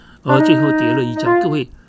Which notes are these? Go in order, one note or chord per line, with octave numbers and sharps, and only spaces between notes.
D4
D#4
D#4
F4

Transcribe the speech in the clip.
而最后跌了一跤。各位，